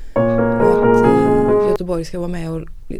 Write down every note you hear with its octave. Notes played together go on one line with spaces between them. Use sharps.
A#2 C#5
A#3
G#3 A#4
A#2 A#4
C#3 G#4
G#3
G#3